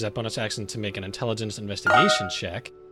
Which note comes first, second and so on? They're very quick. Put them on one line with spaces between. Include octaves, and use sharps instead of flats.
F6 D#5 F#5 D#6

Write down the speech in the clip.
that bonus action to make an Intelligence Investigation check